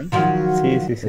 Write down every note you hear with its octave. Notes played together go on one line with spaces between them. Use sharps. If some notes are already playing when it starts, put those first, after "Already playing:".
D#3 F3 F#3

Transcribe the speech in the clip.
sí? ¿eh? Sí, sí, sí.